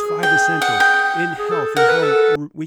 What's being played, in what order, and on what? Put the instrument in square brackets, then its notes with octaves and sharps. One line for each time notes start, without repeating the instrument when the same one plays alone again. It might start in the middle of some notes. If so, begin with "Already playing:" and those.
Already playing: [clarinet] G#4
[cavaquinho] G5
F#5
G5
[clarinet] G#4
A4
[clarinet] A#4 [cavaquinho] F#5
[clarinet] B4
A4